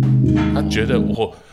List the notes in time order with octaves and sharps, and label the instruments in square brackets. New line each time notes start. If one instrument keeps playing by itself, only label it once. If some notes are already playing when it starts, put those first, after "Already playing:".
Already playing: [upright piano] C2 C3 D#3 G#3
D#2 D#3 G#3
D#3 G#3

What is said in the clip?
他觉得我